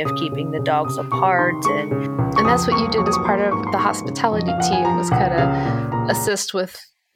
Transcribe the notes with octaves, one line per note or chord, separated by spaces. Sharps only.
C#3 D#6
C#3
C#3
C3 D#6
C3 C#6
D#3 C6
G#3 C#6
C#3
C#2
C#6
F2 D#6
A#3 C#6
F#3 C#6
D#6
C#6
A#3 C6
G#2 C#6
C6
G#2 C#6
C#3
F2 D#5
F5
F3 F#5
G#5
F3 A#5
C#2 F#5
C#3 F5
A#2
A#2 A#5
A#5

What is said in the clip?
of keeping the dogs apart, and and that's what you did as part of the hospitality team was kind of assist with